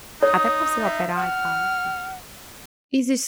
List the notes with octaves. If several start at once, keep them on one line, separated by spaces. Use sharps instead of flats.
D#4 C#5 D#6
E5
F#5 F6